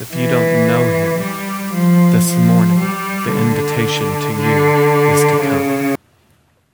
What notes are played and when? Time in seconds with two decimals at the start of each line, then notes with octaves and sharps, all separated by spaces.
0.14 E3
1.20 G3
1.73 F3
2.25 F3
2.78 G3
3.31 D3
4.36 D3
5.42 C#3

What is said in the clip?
If you don't know Him, this morning, the invitation to you is to come.